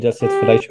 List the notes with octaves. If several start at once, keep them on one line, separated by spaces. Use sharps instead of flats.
G4